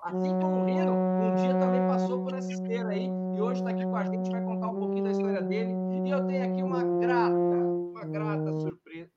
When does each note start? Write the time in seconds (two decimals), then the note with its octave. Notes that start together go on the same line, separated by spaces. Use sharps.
0.12 F#3
2.09 F#3
4.72 G3
5.39 F#3
6.70 F3
8.01 D#3